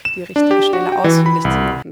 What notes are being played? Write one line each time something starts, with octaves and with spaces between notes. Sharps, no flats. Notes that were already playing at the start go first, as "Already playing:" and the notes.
E7
D4
G4
F#4
G5
E3
B5
C2